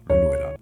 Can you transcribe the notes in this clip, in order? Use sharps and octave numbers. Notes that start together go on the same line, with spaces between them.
D2 C#5